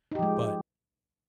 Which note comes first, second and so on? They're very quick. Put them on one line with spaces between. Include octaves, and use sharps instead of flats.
D#4 G4 F3 G#3